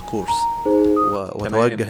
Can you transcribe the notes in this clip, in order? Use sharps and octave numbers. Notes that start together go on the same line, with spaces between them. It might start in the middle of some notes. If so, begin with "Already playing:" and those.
Already playing: G#5
A#5
D#4 G#4 C5
D#6